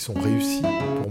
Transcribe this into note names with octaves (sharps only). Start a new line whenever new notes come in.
C#4
E4
C#3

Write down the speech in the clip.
sont réussis pour